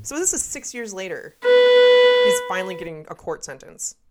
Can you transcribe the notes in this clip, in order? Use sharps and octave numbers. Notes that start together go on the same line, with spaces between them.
B4